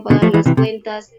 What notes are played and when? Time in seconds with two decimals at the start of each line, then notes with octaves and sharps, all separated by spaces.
0.10 B2 D3
0.22 F3 A3
0.34 E3 G#3
0.46 C3 E3
0.57 C3